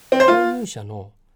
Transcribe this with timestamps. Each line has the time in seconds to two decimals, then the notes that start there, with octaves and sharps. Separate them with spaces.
0.12 C4
0.20 C5
0.28 F4